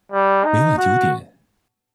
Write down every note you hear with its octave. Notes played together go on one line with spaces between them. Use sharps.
G3
D#4
F#4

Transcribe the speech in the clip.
每晚九点，